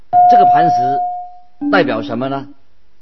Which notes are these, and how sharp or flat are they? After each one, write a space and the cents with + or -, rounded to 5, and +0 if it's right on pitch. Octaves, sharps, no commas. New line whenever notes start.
F5 +45
D4 -25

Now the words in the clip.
这个磐石。代表什么呢？